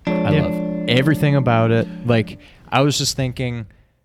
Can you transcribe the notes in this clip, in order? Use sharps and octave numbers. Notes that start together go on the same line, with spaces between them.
F3 G#3 D4 C#5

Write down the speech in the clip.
I Yeah. love everything about it. Like I was just thinking.